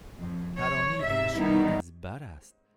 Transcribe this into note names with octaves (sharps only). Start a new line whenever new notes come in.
F2
F3 C#5
G#2 C3 E5
D#3 G3 G#3 B3 D#4 E4